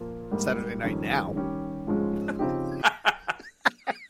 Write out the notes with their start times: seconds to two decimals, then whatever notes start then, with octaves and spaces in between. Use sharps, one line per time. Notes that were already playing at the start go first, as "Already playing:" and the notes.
Already playing: A#2 F3 A#3
0.31 G#2 G3 A#3
0.83 F2 D#3 G3 C#4
1.35 D#3 G3 C#4 G4
1.87 G#2 F3 G#3 C#4 G#4
2.39 C#3 F3 C4 D#4 G4